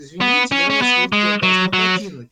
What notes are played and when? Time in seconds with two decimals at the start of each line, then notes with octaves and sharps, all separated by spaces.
0.21 B3
0.52 C#4
0.70 C#4
0.82 B3
1.13 G#3
1.43 F#3
1.73 F#3